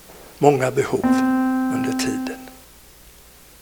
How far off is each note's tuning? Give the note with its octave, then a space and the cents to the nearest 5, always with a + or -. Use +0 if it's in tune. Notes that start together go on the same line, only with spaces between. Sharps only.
C4 -15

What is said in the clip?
många behov under tiden.